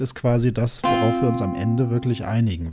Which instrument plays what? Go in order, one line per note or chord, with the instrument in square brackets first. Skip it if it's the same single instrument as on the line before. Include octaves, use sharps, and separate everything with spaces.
[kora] C4 F4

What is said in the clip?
ist quasi das, worauf wir uns am Ende wirklich einigen.